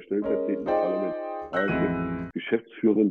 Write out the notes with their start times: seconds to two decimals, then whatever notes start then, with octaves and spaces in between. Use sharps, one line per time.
0.22 G#3 C#4 A#4
0.66 D#4 F4 G#4 C5 D5 G5
1.53 E6 F#6 G6 A#6
1.68 A1 F2 E3 G#3 F#4 D#7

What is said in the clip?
stellvertretende parlamentarische Geschäftsführerin